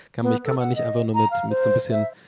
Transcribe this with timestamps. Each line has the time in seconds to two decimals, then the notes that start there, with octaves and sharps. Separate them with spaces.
0.23 B3
0.45 A4
0.58 F#5
0.76 D#5
1.15 A#5
1.31 F5
1.50 C5
1.91 E5